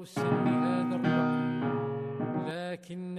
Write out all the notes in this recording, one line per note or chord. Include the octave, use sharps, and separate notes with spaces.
A#2 C#3
B2 D#3
B2 D#3
B2 D#3
A#2 C#3
B2 D#3
D#3 F#3